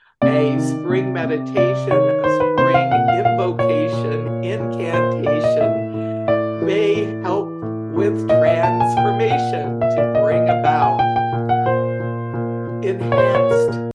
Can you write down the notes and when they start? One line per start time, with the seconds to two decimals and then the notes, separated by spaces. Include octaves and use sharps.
0.22 C3 D5
0.56 D#3
0.90 C3
1.23 C3
1.57 C3 D5
1.91 D#3 C#5
2.24 D#3 C5
2.40 B4
2.58 C3 C5
2.74 F5
2.91 A#2 F#5
3.08 F5
3.25 A#2 F5
3.59 A#2 C#5
3.92 A#2
4.26 A#2
4.60 A#2
4.93 A#2 C5
5.26 A#2 D5
5.44 D#5
5.61 A2 E5
5.94 A2
6.28 A2 D5
6.62 E3
6.95 A2
7.29 E3
7.62 A2
7.96 A2
8.29 A#2 D#5
8.47 E5
8.63 A#2 A5
8.80 G#5
8.97 A#2 G5
9.30 A#2 F#5
9.64 A#2
9.81 E5
9.98 A#2 D5
10.15 D#5
10.31 A#2 D#5
10.49 F5
10.65 A#2 F#5
10.82 G#5
10.99 A#2 G5
11.16 G5
11.32 A#2
11.49 F#5
11.66 A#2 C5
12.00 A#2
12.33 A#2
12.67 A#2
13.01 A#2
13.12 C#5
13.18 C5
13.34 A#2 C#5
13.51 A#4
13.68 A#2 A#4